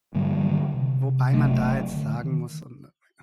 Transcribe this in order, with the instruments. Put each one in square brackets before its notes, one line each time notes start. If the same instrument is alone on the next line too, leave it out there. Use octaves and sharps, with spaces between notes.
[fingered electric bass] G2 D3 G3 A#3 [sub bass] F#3
[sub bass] F#3
D#3
D3
C3
[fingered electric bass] F#1 F#2 F#3 A3
[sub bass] D3
D#3